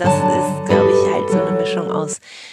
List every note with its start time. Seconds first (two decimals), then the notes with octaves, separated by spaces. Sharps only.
0.04 D3 F#3 A5
0.69 F#4 G4 A4 B4 D#5
1.30 F#3 A4